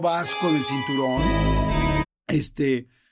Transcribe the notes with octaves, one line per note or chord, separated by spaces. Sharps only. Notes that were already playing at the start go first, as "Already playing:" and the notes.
G#4 G#5 D6
B5
G#1 E4 D#5
D1 D#4 E4